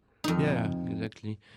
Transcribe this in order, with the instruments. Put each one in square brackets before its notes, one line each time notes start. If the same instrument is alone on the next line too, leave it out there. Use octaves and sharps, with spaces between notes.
[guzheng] F2 D#4